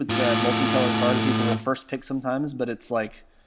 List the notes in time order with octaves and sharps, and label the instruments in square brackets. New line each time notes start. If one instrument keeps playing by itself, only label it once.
[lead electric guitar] A2 F4